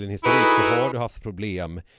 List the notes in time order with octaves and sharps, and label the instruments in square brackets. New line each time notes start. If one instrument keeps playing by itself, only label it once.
[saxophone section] D#4 E4 F#4 G#4 A4 B4